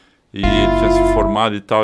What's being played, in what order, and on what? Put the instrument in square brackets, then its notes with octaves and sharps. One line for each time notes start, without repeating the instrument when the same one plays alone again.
[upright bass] F#1 [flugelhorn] E4 [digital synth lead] F4